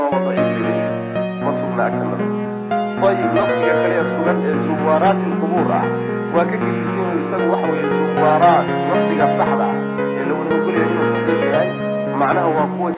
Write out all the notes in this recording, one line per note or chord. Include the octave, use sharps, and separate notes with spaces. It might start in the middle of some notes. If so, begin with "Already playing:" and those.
F#3 C#5
A#2 D#5
A#2
A#2
F#3 D#5
B2
F#3
B2
G#3
G#3
G#3 F5
B2
A#2 F5
D#5
A#2 B4
A#4
A#2
F#3
F#3 G#4
A#2
F#3
F#3
G#3
B2
B2 A#4
G#3
F#3
A#2
F#3
F#3
F#3 A#4
C#3 B4
G#4
F#3 A#4
C#3 F#5
F3 F5
C#3
G#3 D#5
C#3 F5
G#3 A#4
C#3
C#3 B4
F3
G#3 A#4
A#2 G#4
A#2 A#4
A#4
G#3 B4
C#5
C#3 D#5
G#3
C#3
C#3
F#3